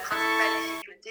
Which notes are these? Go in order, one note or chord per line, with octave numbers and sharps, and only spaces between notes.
E4 A4 C#6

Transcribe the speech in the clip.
principale difficulté,